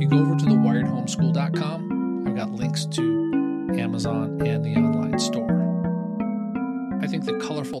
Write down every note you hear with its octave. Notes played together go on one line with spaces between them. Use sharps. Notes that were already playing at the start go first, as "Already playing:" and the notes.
Already playing: D3 F3
C#4
A3
G3
E3
F4
C4
G#3
D#3
E4
C#4
F#3
D#3
D#3
A#3
G#3
F3
F3
B3
C4
G3
A4